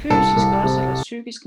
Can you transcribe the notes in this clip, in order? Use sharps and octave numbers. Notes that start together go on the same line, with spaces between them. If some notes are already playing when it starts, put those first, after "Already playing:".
C2 A4
C2
C3